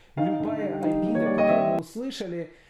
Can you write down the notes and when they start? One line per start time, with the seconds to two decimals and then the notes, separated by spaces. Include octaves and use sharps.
0.17 D#4 F5
0.40 D3
0.62 G3
0.83 D#4
1.06 A#3
1.15 C#5
1.26 G3 D5
1.38 D#5
1.49 C4 E5